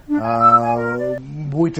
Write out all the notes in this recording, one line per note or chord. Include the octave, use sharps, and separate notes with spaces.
D4
G#5
E6
G#5
A#4
D5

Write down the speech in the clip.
а, будет